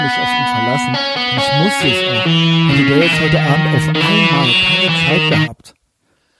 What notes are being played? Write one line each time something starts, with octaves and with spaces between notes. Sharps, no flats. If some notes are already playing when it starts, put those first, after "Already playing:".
Already playing: B3
C#4
B3
C#4
F#3
E3
C#3
E3
D#3
D#3
E3
F#3
E3
D#3
D#3